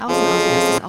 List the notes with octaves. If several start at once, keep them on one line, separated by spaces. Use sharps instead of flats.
F2 C#3 F3 G#3 C4